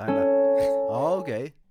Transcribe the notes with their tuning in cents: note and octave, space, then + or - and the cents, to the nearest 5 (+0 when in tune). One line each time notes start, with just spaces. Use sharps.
C#4 +0 A4 +10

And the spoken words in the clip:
henne. Ja okej.